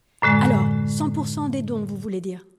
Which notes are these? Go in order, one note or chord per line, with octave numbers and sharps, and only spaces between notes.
F#2 A2 D3 G#3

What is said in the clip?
Alors, 100% des dons, vous voulez dire?